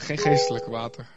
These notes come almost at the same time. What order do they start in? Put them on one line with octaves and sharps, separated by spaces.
G#4 C6 G5 B4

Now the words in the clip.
geen geestelijk water.